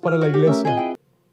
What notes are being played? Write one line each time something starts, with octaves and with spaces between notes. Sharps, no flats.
F4 F6
F#4 C#5
G4
A3 C#4 A#4 E5
C4 F4 G#4 B4 D#5
E4 G5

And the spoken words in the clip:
para la iglesia.